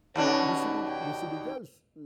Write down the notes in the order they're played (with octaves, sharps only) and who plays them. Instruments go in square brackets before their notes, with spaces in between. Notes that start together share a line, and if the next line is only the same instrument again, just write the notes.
[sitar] D#2 B2 D4 [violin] C#4
[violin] G5